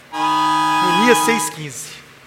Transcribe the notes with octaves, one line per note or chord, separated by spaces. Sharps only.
D#3 G#5 B5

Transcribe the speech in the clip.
Neemias 6,15.